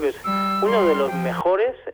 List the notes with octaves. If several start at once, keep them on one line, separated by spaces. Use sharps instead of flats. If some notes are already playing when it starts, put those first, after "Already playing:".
G3 E6
G3 C6
F5
F3 G5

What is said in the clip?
que es uno de los mejores,